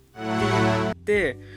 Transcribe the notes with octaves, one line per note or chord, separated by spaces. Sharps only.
A2 F#3 A3 E4 F#5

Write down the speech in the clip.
て言って